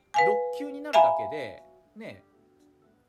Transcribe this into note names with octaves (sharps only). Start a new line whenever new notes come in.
B4 F5 G#5
E5 F5 G#5 A#5 B5